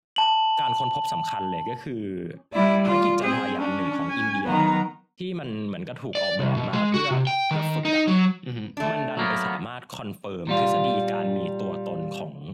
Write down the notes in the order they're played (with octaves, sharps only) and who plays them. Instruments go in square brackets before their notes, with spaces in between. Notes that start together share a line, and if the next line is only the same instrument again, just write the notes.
[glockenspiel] A5 F#7
[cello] G3 E4 [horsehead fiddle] D5
[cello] F4
[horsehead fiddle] C4 [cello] G#4
[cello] C#4 [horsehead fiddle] D4
[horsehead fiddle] G#5
[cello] D#3 F#3 [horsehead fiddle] B3 A#5
[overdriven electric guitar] D5
C2
B2
G#3
F#4
C3
G5
D#3
D#4
F#3
[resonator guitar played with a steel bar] A3 D4
[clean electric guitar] F#3 A#3 B3
A#2 G3 F4